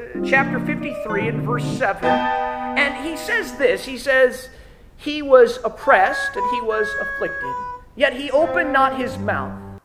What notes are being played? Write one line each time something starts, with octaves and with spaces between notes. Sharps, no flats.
G3 C4 D#4 F4
C#3 F3 A#3 D4 D#4
D5 D#5
E3 G3 E4 C5 A5 F#6
B2 D3 F#3 A3 C4 D#4
B3 D#5 G5 A5 G6 A6
A5
C#5
B4
C#5
B4
C4
G2